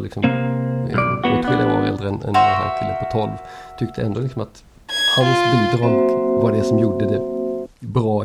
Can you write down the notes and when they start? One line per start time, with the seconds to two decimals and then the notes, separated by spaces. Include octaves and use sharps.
0.24 C3 A#3 C4
0.94 B1 D5
1.24 E3 B3 F#4
1.44 B3 D4
2.34 F#4 A#4 C5 E5
4.91 G#6
5.23 F4
5.82 F#3 A#3 C4 F#4 C5 E5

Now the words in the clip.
liksom eh, åtskilliga år äldre än, än den här killen på 12 tyckte ändå liksom att hans bidrag var det som gjorde det bra